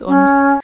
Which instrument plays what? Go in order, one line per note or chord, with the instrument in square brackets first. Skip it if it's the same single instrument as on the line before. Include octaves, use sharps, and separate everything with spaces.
[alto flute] C#4